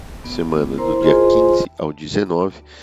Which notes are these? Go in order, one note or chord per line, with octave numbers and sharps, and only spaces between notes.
B3
E4 A#4 C5 A#5 C6
F4 G#4 C5 D#5 G#5 C6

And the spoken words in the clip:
semana, do dia 15 ao 19,